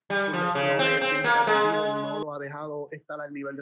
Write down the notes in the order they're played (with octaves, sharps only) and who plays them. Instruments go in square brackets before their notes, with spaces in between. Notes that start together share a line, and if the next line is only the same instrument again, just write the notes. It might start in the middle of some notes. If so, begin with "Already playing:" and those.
[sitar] G3
F3
C#3
C4
C4
A#3
G#3